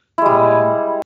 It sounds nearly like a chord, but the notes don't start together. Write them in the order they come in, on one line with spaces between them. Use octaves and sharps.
E4 G#3 G3